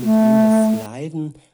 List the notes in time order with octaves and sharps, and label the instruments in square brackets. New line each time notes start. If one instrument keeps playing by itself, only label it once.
[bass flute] A3